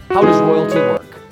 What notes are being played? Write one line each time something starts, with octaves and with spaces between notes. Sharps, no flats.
F#4
E3 G#3 D#4 G#4
C#5
B4